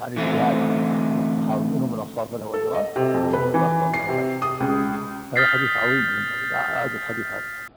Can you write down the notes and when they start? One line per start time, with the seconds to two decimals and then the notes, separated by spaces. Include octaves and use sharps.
0.16 D3 E3 A3 C4
2.54 A4
2.75 D#5
2.96 C3
3.14 F2
3.33 B4
3.54 E3
3.94 C7
4.09 C3
4.42 D#6
4.60 C#2
5.36 D#6 F6 G6 A6 B6 C7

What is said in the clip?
عن اجتهاد من الصحابة منهم من أصاب فله أجران ومنهم من أخطأ فله أجر. هذا حديث عظيم. هذا الحديث هذا.